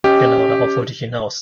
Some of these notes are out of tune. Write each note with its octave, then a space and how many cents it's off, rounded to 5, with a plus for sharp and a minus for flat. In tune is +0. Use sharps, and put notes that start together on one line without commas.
C#4 +0 G4 +0 D#5 +25